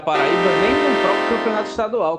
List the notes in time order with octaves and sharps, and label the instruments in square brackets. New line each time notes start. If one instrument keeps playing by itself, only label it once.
[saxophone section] G3 A3 C4 D#4 F4 G4